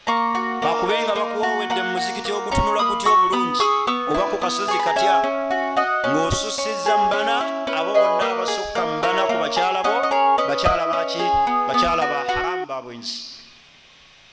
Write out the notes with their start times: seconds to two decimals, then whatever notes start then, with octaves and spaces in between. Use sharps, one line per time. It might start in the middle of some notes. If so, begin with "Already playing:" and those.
0.07 A#3 A#5 C#6
0.35 F#4
0.62 A#3
0.89 D#4
1.16 A#3
1.43 F#4
1.70 A#3 F#5 A#5
1.97 F#4
2.25 A#3
2.51 C#4 A#5 C#6
2.79 A#3 B5 D#6
3.05 F#4 C#6 E6
3.33 B3 B5 D#6
3.60 G#4 C#6 E6
3.87 B3 C#6 E6
4.14 E4
4.42 B3
4.68 G#4 C#6
4.79 B5
4.87 A#5
4.96 C#4 E5 G#5
5.24 C#4
5.51 F#4
5.77 F#4 D#5 F#5
6.04 C#4
6.32 C#4
6.58 C#4
6.86 G#4
7.13 C#4
7.41 E4
7.67 C#4 B4
7.94 G#4 B4 D#5
8.21 A#3 B4 D#5
8.48 G#4
8.75 A#3
9.03 E4 A#4 C#5
9.29 A#3
9.56 G#4
9.84 C#4 D#5 F#5
10.03 D#5
10.11 G#4 A#4 C#5
10.38 C#4 B4 D#5
10.65 E4 B4 D#5
10.93 C#4
11.19 G#4
11.47 B3
11.74 B3
12.02 F#4
12.29 F#4